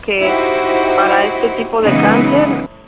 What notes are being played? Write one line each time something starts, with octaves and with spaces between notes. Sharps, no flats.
D#4 E4 F#4 G4 C5
C#3 E3 F#3 G#3 B3 D#4